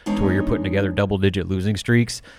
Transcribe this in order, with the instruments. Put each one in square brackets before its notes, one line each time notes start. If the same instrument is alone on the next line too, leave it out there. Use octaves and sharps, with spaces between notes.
[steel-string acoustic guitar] E2 G#3 D4 D#4 C#5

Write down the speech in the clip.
to where you're putting together double-digit losing streaks,